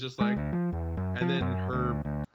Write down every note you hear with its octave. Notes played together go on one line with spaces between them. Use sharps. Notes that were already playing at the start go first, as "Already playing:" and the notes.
G#3
D2
F3
E2
F#2
F3
F#2
D2
D2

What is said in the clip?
just like, and then her,